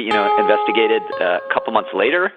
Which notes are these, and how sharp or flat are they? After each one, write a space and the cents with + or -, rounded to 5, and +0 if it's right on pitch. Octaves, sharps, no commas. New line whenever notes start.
G#4 +15
C#5 -45